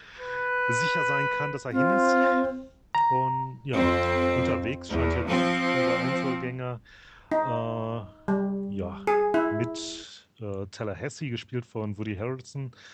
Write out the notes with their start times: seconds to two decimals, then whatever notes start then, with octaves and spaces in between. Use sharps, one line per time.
0.20 B4
1.72 C4 F4
2.95 A#5
3.74 F2 C4
4.89 E2
5.27 F3 C4
7.32 D#4
8.28 G3
9.07 G#4
9.34 E4